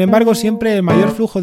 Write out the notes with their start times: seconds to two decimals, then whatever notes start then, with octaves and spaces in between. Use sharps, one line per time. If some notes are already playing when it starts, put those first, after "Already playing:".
0.08 A#3
0.90 D3 A3 C#5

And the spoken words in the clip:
embargo siempre el mayor flujo